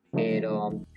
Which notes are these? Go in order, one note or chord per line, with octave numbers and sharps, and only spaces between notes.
C#3 F3 G3 A3 D#4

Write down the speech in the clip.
Pero